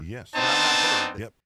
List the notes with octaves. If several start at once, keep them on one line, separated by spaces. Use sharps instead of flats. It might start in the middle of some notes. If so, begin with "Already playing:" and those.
B3 C4 D4 D#4 C5 A5